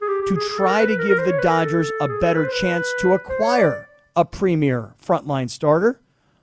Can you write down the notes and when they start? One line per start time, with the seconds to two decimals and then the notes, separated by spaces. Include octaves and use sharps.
0.02 G#4
0.08 G4
0.22 G4
0.35 G#4
0.49 G#4
0.59 A4
0.69 A#4
0.79 B4
0.89 B4
0.99 A#4
1.09 A#4
1.19 C5
1.29 C#5
1.39 B4
1.49 A#4
1.59 A4
2.09 G#4
2.22 A4
2.35 B4
2.44 C5
2.52 B4
3.29 C5
3.42 C#5
3.56 D5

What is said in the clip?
to try to give the Dodgers a better chance to acquire a premier frontline starter?